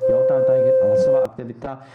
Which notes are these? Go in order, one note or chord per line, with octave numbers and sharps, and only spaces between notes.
C5